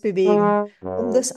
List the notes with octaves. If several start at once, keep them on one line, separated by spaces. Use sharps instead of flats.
G#3
F#2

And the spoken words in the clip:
Bewegen, um das